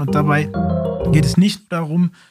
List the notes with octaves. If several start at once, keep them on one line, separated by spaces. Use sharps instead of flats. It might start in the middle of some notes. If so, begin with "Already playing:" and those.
G2 G3 G4 A#4
F2 E3 G3 C#5 F5
C5 E5
A#4 C#5
C2 A#2 F3 G4 A#4